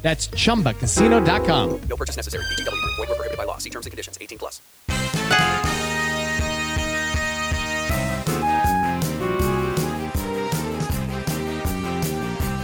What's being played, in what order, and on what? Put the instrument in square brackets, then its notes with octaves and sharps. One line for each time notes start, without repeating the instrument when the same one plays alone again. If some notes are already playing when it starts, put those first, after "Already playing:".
[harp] C4 E4 F#4 G#4 A#4 B4
[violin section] G6
D#6
D5
[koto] G#4 F#5
[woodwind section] G#2 F#3 C4 E5
B3 C4 F4 F#4 G#4 A4
G#5
G3 A#3 F4 F#4